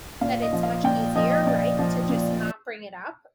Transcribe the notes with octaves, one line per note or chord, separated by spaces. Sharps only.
A#2 F5
D#5
F3
F5
A#2 G5
F3 D#5
D#5
A#2 D5
F3
A#2